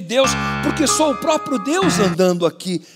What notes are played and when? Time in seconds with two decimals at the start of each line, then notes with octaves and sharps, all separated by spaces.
0.24 C#2 D6 E7
0.88 G#4 D6 D#6
1.82 G1 F3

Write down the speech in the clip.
Deus, porque sou o próprio Deus andando aqui.